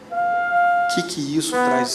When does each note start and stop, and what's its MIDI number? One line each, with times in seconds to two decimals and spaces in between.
0.13 1.08 77
1.51 1.83 59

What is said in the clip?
O que, que isso traz de